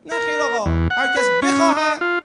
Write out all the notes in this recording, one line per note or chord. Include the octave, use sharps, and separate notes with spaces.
A#4
E2
F#5
B4
C#4
D#5
F4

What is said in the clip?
نه خیر آقا هر کس بخواهد